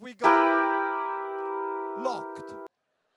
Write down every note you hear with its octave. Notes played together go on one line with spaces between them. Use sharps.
E4 G4 A#4 B4